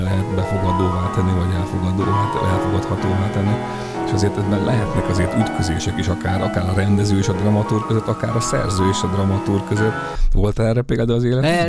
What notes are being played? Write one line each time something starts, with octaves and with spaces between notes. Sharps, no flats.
F#2 E3 B4
G#4
A#4
E5
E2 C#3 E3 A#5
B5
D#6
C#6
C#2 B2
F#2 D#3
E2 C#3 E3 C#6
B5
A#5
C#5
E2 C#3 E3 F#4
C#2 B2
C#2 B2 G#4
F#2 E3 F#4
G#2 D#3 G#4
A#4
B4
C#5
F#2 C#3 E3 B4
C#5
D#5
E5
D#2 D#3 F#5
D#2 D#3
F#5
G#2 E3 E5
F#4
G#4
G#2 D#3 G#4
G#4
G#4
A#4
C#2 C#3 E3 B4
A#5
C#6
F#2 D#3 D#6
E6
D#6
E2 B2 C#6
E6
D#6
D#6
C#2 B2 B5
F#2 E3
E2 C#3 E3 F#6
E6